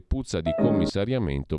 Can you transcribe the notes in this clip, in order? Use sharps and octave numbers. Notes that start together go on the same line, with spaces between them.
E5
G2 D#3 G#3 C#4 D#5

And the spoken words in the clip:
puzza di commissariamento